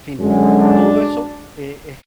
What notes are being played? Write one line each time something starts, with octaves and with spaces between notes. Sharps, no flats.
F#2 D3 G#3
D4